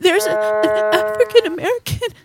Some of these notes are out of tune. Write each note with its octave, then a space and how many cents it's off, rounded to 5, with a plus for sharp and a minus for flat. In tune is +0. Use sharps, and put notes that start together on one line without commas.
G#3 +40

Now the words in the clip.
"There's a, an African American